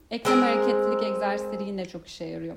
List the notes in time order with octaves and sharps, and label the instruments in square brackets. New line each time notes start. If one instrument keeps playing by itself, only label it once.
[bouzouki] G#3 C4 A#4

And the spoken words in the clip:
Eklem hareketlilik egzersizleri yine çok işe yarıyor.